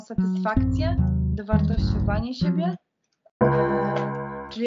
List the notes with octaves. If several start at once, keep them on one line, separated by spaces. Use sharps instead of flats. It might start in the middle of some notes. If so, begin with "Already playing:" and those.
F#3
A1 F#2 C4
D#2 C3 F#3
E2 D#3 G3 G#3
G#1 C#2 F#2 A2
F3 F#3
C#2